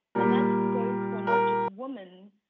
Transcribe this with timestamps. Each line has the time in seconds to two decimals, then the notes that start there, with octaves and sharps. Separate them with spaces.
0.15 A#2 G3 A#4
1.27 A#4